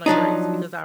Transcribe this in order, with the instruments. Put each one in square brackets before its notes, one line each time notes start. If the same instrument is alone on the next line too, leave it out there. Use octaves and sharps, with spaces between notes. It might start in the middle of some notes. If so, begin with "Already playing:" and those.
[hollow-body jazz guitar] F3 F#3 D4 D#4